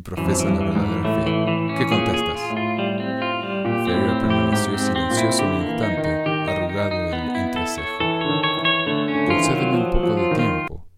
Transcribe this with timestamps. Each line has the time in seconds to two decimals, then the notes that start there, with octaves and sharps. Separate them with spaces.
0.17 F#2 E3
0.25 F2
0.33 F#2
0.39 E3
0.47 G2
0.61 E3
0.75 G#2
0.83 E3
1.04 A2 A3
1.27 E3
1.48 E3
1.69 C#4
1.91 A#2 G#4
2.14 G#4
2.35 F4
2.50 A2
2.57 F4
2.79 G3
3.00 C4
3.22 F4
3.43 G3
3.65 A#2 G4
3.87 C4
3.94 A2
4.09 C4
4.23 A2
4.30 G4
4.52 G#2 G4
4.73 C4
4.81 G#2
4.96 C4
5.10 A#2
5.17 E4
5.39 D3 G4
5.61 A#3
5.68 E3
5.83 D#4
5.97 D#3
6.04 D#4
6.26 D#3 G4
6.48 D#4
6.69 D#4
6.91 D#4
7.13 B3
7.35 E4
7.56 A4
7.78 C#5
8.00 E3 A4
8.21 D3 C#5
8.29 D#3
8.44 C#5
8.57 E3
8.65 C#5
8.86 D3 A3
9.08 C#4
9.15 D3
9.27 F3 F4
9.36 E3
9.45 D#3
9.52 F#3
9.73 F3 F#3
9.95 F#3
10.03 F3
10.17 F4
10.31 D#3
10.39 F4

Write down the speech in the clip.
profesan la verdadera fe. ¿Qué contestas? Ferrier permaneció silencioso un instante, arrugado el entrecejo. Concédeme un poco de tiempo,